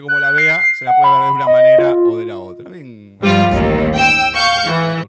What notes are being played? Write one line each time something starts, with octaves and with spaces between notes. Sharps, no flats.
F#6
C7
F#5
B5
D#5
F4
G2 F3 G3 F4
A1 D#2
G5 E6
F5 C#6 G6
E3